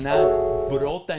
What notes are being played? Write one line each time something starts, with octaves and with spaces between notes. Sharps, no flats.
F#4 G#4 A4 C#5 E5